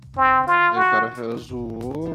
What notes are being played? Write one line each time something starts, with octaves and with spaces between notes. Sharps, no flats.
C4
F4
F#4